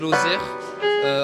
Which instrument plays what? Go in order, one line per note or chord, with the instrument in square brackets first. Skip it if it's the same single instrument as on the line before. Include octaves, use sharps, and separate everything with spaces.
[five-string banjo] F#3 G3 B3
[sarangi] G#4